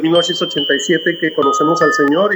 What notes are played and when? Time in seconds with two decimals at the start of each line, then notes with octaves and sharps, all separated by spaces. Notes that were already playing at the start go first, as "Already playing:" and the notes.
0.15 G7
0.58 F#7
1.42 D#6
1.81 A6